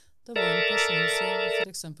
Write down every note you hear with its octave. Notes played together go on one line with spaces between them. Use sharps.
A4 A#4 D5 E5 A5 A#5